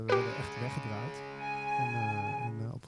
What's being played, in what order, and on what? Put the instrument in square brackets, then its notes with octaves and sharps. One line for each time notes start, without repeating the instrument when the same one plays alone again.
[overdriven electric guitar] C#3 G#3 [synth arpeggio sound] G4 B4
[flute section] G#5